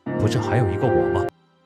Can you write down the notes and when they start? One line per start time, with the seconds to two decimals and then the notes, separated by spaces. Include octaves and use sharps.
0.06 G#2 F3 A#3 F4
0.43 G4
0.81 A#2 F3 C4 G4
1.00 F5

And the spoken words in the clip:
不是还有一个我吗？